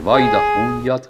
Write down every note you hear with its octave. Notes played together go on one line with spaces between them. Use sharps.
G#4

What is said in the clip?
Vajdahunyad